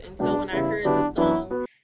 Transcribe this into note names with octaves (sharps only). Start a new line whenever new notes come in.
C#2 B2 F#3 D4
E2 C#3 G3 E4
D3 F#3 B3 D4 E4 G4
F#2 E3 B3 D4 E4
B3 F#4